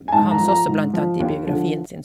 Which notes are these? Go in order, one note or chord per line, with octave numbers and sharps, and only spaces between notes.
G#5
G#2 A5
A#5
F3
A#5
G#2
F3
D#2
D3 F3